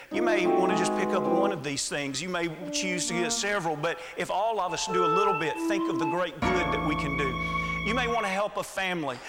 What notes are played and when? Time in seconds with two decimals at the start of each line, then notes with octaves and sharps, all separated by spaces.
0.11 F3 D#4
0.43 A3 C4 F#4
0.69 G#3 B4
1.24 E3 C4 D6
2.60 D4
3.02 A#3
4.68 A5
4.90 A4
5.54 E4
5.77 C6
5.99 A5
6.42 A1 E2 A#3 D4 A5 C#6